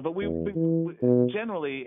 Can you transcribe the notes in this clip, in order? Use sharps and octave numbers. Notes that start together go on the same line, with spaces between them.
E2
E3
B2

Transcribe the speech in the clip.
but we, we, we generally,